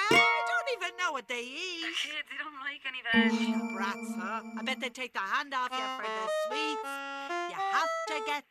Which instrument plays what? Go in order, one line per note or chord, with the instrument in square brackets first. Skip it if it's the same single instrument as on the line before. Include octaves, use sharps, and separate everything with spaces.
[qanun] A#4 F5 C#6
[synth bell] A3 A#3 D7
[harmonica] C4
A3
D#5
A4
C#4
F4
G4
E5
A4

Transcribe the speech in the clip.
I don't even know what they eat. The Kids, they don't like any veg. Oh, the brats, huh? I bet they take the hand off you for the sweets. You have to get